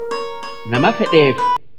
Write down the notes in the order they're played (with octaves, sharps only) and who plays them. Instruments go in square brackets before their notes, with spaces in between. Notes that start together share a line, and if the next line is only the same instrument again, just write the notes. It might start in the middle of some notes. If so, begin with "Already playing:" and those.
Already playing: [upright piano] A#4
[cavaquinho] C#5
C#5
D5
C5
B4